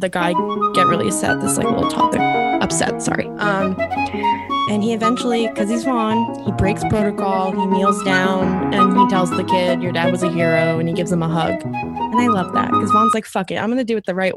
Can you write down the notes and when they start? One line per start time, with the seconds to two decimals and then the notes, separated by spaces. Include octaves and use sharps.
0.20 D#4 G#5
0.33 B5
0.38 G#3
0.48 C#6
0.56 G#3
0.61 D#6
0.74 C#3 D#6
0.91 G#3
1.09 D#4
1.28 C#3 F#6
1.45 C#3 E6
1.63 A#3 C#6
1.81 D#4 C#6
1.99 D#4 B5
2.17 C#3 F#5
2.34 A#3
2.53 E4
2.70 E3
2.88 A#3
3.06 E3
3.24 A#3
3.42 E3 D#5
3.59 F#2 D#5
3.77 F#2 E5
3.90 F#5
3.96 F#2 G#5
4.13 G#3
4.23 A#5
4.32 F#2
4.49 C#4 C#6
4.67 A#2
4.85 F#3
5.03 F#3 D#6
5.16 E6
5.20 C#4
5.30 F#5
5.39 C#4 E5
5.56 E4 C#5
5.69 D#5
5.74 E4
5.83 E5
5.92 E4 G#5
6.10 A#2 A#5
6.28 C#4
6.46 A#2
6.64 E3 G#5
6.81 E3 F#5
6.99 G#3 E5
7.17 G#3 D#5
7.30 E5
7.35 G#3
7.44 G#5
7.52 G#3 A#5
7.71 G#3 A#5
7.84 D#6
7.88 G#3
7.98 E6
8.06 C#3
8.11 F#6
8.25 G#3
8.42 E2
8.60 C#3
8.78 B3 D#6
8.95 B3 B5
9.14 E3 C#6
9.31 G#2 E6
9.49 B3 A#5
9.67 B3 E5
9.85 B2
10.03 B2 C#5
10.20 E4 D#5
10.38 B2 E5
10.57 B2
10.75 B2
10.93 G#3
11.10 E2
11.28 D#4
11.41 F#5
11.46 D#4 E5
11.64 B2
11.73 G#5
11.82 E2
11.95 G#5
11.99 B3 A#5
12.13 B5
12.18 G#2
12.27 D#6
12.36 F#3 E6
12.53 B3 D#6
12.71 G#2 D#6
12.89 D#6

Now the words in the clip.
the guy get really upset, this like little toddler. Upset, sorry. Um and he eventually, because he's Vaughn, he breaks protocol, he kneels down and he tells the kid, Your dad was a hero, and he gives him a hug. And I love that because Vaughn's like, fuck it, I'm gonna do it the right